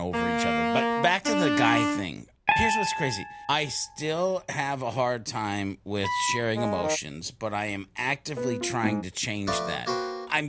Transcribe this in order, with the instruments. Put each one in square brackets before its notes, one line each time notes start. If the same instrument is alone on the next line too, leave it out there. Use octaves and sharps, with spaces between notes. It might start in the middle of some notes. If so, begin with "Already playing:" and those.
[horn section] A#3
D4
[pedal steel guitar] G#5 A5
[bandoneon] B5
G#3
D#3
[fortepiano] B3
F4
G#2
[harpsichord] F3 A3 D#4 B4 D5
A#3 F#4 B4 C5 G5